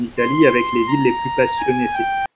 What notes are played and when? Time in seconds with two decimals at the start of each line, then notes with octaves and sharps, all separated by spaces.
0.18 C6
0.88 A#5
1.58 G#5
1.93 G5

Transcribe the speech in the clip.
Italie avec les villes les plus passionnées. C'est